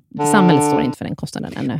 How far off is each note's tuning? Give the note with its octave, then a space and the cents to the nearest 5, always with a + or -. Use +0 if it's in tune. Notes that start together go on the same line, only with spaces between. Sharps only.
D3 +5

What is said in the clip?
samhället står inte för den kostnaden ännu.